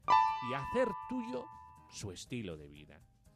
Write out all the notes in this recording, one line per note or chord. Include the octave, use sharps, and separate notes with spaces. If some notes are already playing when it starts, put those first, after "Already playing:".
A5 B5 D6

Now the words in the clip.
y hacer tuyo su estilo de vida.